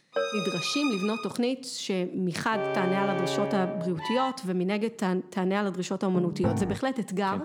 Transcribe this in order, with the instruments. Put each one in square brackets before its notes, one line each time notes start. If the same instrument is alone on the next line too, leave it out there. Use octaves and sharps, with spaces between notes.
[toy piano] A#4 C#5 [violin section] D#6
[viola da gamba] C#3 [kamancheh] G4 [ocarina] D#5
[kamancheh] A5 B5
[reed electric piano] D3 F#3 G#3
[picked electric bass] G#2 C3 A3 [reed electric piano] A#4 F#5 G5
[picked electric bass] G#1 F#2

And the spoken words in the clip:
נדרשים לבנות תוכנית שמחד תענה על הדרישות הבריאותיות, ומנגד תע- תענה על הדרישות האומנותיות, זה בהחלט אתגר.